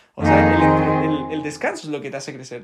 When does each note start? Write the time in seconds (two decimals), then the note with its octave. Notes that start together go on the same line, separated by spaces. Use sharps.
0.20 F2 D#3 A#3 D#4 G#4
0.56 D#3 C4 G#4